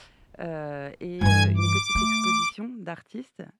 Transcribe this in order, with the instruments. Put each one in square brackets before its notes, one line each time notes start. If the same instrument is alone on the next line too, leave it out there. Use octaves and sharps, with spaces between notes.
[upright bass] G2 E3 [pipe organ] G#5 G#6
[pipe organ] D6
[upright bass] A3